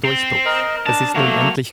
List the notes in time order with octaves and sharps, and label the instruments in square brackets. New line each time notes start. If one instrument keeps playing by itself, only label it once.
[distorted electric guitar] C4
[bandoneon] A#4 D#5
[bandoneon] D4 [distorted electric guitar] A5
[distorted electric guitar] F#3 [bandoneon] A3 A#3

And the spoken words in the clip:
Durchbruch. Es ist nun endlich